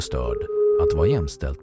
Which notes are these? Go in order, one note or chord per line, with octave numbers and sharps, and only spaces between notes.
A4
G#4
G#4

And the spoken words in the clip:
störd att vara jämställt